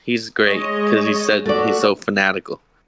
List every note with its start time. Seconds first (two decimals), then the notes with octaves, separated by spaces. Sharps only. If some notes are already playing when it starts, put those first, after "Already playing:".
0.47 G#3 C#5 D#5
1.46 A3 F#4 D5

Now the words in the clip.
He's great because he said he's so fanatical,